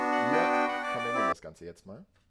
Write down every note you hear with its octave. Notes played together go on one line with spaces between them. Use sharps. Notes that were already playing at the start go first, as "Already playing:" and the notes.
Already playing: B3 D4 F#4
F#5
G5
G5
F#5
D5
D5
C4 E4 G4